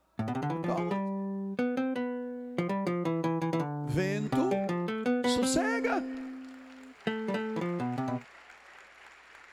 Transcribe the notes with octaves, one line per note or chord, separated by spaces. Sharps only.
A2
B2
C3
D3
E3
F3
F3
G3
B3
C4
B3
F3
G3
F3
E3
E3
E3
E3
D3
C3
G3
F3
A3
B3
B3
C4
A3
G3
A3
E3
F3
B2
C3
B2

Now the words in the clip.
acalma-te. Vento, sossega.